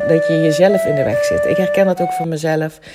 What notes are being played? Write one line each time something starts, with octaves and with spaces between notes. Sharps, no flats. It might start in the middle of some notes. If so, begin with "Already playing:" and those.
Already playing: D5
E5
D5
F#5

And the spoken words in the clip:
dat je jezelf in de weg zit. Ik herken dat ook van mezelf.